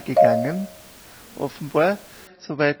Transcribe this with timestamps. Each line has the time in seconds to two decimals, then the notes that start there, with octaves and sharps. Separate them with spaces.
0.16 C#5 D#5 F5